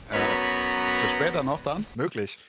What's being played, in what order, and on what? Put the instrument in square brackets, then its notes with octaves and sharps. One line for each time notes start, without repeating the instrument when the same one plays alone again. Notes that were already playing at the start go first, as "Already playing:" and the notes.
[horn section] F#2 B3 B4 C#5 A#5 B5